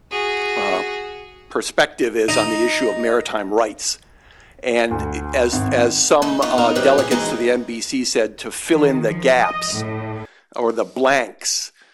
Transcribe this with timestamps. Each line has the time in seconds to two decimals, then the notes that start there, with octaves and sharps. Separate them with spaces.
0.11 F#4 G#4
2.28 D#4
4.91 D2
5.53 G#1
6.22 A3 D#4
6.42 B3 D#4 F4
6.58 A#3 D#4 A#4
6.75 F#2 C3 C4 G4 B4
6.98 G4 G#4
7.11 E2 E3 G#3 D#4 A#5
8.70 D#3
9.07 F3
9.40 D#5
9.71 A2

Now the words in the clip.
uh, perspective is on the issue of maritime rights and as, as some uh, delegates to the NPC said, to fill in the gaps or the blanks